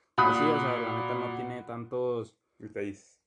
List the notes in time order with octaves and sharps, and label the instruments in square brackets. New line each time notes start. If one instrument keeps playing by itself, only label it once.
[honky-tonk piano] A#2 F#4 B5 D#6 F#6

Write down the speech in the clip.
Así, o sea, la neta no tiene tantos Detalles.